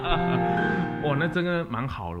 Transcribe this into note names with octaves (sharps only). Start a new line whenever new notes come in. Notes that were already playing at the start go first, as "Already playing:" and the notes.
Already playing: C3
F3
A#2
D#3 G6